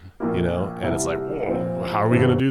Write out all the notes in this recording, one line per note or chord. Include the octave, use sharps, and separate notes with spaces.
A#1 A#2 A#3
C2 C3 G3
A#2 F3 C4
G1 G2 D#3 C4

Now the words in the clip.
you know, and it's like, whoa, how are we going to do